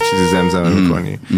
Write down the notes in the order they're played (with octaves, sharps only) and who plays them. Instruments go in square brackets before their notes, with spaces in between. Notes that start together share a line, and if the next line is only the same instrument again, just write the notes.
[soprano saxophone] A#4